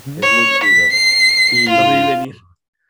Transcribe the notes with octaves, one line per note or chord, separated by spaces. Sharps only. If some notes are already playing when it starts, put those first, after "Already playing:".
C#5
B6
C7
F4